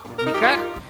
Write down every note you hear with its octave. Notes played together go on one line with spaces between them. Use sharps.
A#4
D#4
G4
F4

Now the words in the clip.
рудниках.